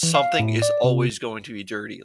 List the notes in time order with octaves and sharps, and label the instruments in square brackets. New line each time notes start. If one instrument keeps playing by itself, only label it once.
[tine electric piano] E3
F5
A2
D5
C3